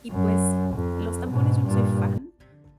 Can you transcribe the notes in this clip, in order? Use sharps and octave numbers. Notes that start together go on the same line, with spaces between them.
F#2
F2
G#2 B2
G2 A#2